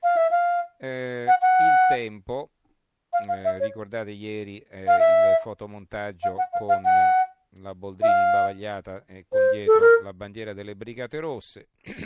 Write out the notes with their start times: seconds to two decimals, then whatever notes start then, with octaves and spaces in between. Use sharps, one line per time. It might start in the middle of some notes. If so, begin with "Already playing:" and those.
0.03 F5
0.17 E5
0.31 F5
1.28 F#5
1.42 F#5
3.13 F5
3.29 F5
3.45 E5
3.60 C#5
4.87 F5
4.99 E5
6.23 F5
6.38 F#5
6.53 F5
6.69 F5
6.85 F#5
8.02 E5
8.08 F5
9.33 C5
9.67 A4
9.81 A#4